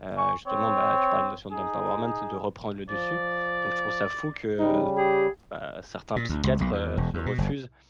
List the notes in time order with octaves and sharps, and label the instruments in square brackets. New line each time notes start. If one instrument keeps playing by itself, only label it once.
[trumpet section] G#5 C#6
C4 C#5
D#4 G#4
[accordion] F3 [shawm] D5
[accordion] C#3 G3 [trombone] D#4
[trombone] G4 [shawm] G#4
[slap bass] A#2
D2
C#2
B1
E2
E1
E2
B2
F#1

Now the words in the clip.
justement, bah, tu parlais de notion d'empowerment, de reprendre le dessus. Donc, je trouve ça fou que certains psychiatres euh, se refusent